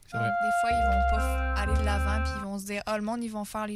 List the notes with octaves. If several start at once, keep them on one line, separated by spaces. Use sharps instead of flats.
F5
C2
C4
D2 C4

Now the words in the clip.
C'est Donc vrai. des fois, ils vont pas aller de l'avant, puis ils vont se dire ah le monde ils vont faire les